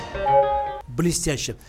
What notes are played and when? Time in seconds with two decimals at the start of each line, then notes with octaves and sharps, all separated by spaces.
0.15 G3
0.28 C#3
0.43 G#4
0.66 G4